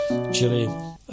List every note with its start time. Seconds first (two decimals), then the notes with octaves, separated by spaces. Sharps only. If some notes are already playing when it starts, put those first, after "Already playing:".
Already playing: D5
0.10 B2
0.29 F#3
0.49 C#3
0.67 E3